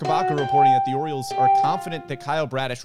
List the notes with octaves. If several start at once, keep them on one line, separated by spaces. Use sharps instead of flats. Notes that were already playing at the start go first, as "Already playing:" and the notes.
F#4
G5
G4
F4